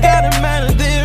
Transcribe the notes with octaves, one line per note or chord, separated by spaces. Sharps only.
F5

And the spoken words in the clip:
got a mind of their